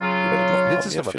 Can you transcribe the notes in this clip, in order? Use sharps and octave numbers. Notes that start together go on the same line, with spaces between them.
C#3 F#3 F4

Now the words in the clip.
Ihr werdet noch ein Jetzt paar ist aber finden.